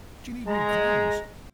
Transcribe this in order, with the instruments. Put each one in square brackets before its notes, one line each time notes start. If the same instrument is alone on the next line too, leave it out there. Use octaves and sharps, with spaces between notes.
[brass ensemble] G#3 A#5